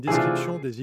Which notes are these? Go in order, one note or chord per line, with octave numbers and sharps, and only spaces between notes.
C3 E3 A3 D4 F4 G#4